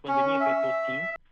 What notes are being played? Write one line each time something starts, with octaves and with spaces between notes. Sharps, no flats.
C#4
E5